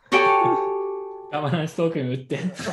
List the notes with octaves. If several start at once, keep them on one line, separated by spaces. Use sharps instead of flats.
F#4 G4 A4 C#5 G5 G#5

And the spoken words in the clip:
ガバナンストークン売って、